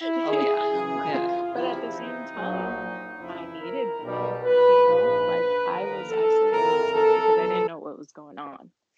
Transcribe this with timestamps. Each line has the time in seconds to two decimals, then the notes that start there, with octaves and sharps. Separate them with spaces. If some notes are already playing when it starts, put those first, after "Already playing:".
Already playing: E4
0.27 G#4
0.68 F#2 C#3 E3 G#4
1.10 F4
1.51 E2 C3 F3 E4
1.93 D#4
2.35 A#1 A#2 F#3
3.18 F2 C#3 F3 E4
3.59 A#4
4.02 B1 B2 G3
4.43 B4
4.84 A#1 G#2 F3 B4
5.67 D#2 D3 F3 A#4
6.10 A4
6.51 G1 F2 C3 E3 A#4
6.93 A4
7.34 B1 B2 F#3 A4